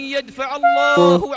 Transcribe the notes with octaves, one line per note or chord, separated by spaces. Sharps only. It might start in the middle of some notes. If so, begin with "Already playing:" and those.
F5
F3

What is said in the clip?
يدفع الله